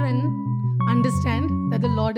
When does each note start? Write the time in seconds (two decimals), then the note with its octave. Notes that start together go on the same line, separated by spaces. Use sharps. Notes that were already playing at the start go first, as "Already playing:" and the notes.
Already playing: B2 B5
0.11 C#4
0.29 G#3
0.46 B2
0.63 B2
0.80 F#3 C#6
0.97 C#3
1.14 F2
1.33 C#4
1.50 F#3
1.66 C#3
1.84 F2 B5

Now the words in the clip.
and understand that the Lord